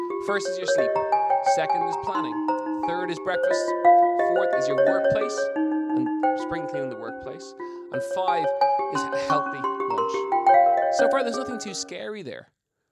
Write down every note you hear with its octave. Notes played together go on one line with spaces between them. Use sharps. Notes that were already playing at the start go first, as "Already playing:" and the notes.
Already playing: F4
G4
G4
C#5
A#4
C#5
G4 D#5
G4 A#5
G4 G#5
C#5 G5
C#5 G5
G4
G#5
G4
A#5
G4
A#5
D#4 C6
D#4
C5 A#5
D#4
G4 G#5
G4
G4
C5
C#5
F4 D#5
F4
F4 F5
F4
G4 D#5
C5
G4 D#5
G4
C#5
C#4 D#5
C#5
G#4
C#5
D#4
D#4
D#4
D#4
C5 G5
F4
C5
C5
G4
C#4
G4
G4
F4
F4
C#5
C#5
G4 G#5
C#5
C#5 G#5
G4
C#4 C6
C#5
C#4 C#6
C#4
G4 C6
G4
A#5
A#4 C6
G4
F4 G5
G5
C#5 F5
A#4
D#5
C#5
C#4 C#5
C#4
G#4
C#4
A#4